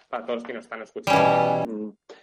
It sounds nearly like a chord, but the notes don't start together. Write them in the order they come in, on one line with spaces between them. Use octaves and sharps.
G3 C#4 E3 B2